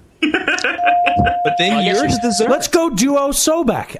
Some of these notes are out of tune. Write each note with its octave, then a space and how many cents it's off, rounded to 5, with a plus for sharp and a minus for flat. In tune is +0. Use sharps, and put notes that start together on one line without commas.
F5 +15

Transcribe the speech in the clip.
But But then Well, I guess yours we- deserves. Let's go duo Sobek.